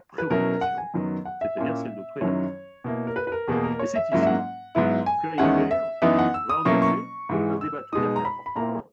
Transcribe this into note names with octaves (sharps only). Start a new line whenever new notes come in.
B4
B2 F#3 C#4 E4 A#4
F#5
G#5
F#2 D#3 F#3 B3
F#5
E5
A#2 A#3 C#4 E4
F#2 D#3 F#3 C#4 E4 C#5
B2 A#3 E4
A#4
B4
B4
A#4
E2 B2 A#3 G#4
A#4
C#5
E5
G#2 F#3 A#3 C#4 E4 E5
E5
F#5
G#2 F#3 B3 E4
G#5
E2 D#3 G#3 C#4 E4 F#5
E5
F#2 E3 B3 D#4 E5
F#5
E6
D#6
B2 F#3 A#3 C#4 E4 C#6
C#6
G#2 E3 G#3
E6
B2 G#3 D#4 D#6
A#5
B5
B5
A#2 A#3 E4 A#5